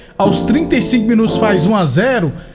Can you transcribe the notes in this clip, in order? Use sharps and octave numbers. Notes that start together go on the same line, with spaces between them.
F2 E3 A#3 D4 G4
E3 A3 C#4 E4
F2 E3 A3 C#4 F4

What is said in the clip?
aos 35 minutos faz 1 a 0